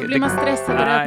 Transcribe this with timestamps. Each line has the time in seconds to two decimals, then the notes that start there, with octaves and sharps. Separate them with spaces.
0.03 F#6
0.24 G1 F#3 F#6
0.37 G4 C5 E5 G5 A5 C#6
0.67 E2 E3 F#4 G4 E5 D7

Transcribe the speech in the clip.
det, blir man stressad nej, att